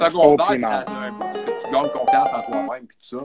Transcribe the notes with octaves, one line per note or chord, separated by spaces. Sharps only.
G#3
F#4
G#4
A#4
A5
D5
G5
F5
C#4